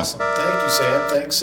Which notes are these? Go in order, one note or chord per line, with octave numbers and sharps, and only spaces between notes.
A#4 D5 E5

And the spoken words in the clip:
Awesome. Thank you, Sam. Thanks.